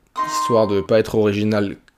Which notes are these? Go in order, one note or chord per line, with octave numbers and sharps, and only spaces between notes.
D#4 C6 D#6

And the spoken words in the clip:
histoire de pas être original,